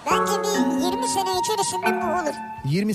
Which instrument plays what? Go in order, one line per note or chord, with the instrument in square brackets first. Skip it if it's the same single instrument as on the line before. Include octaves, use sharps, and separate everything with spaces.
[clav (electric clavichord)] F#3 A4 C#5 [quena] G#4
[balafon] B3 C4 [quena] A#5
[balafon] A3 F#4 F5 [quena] A5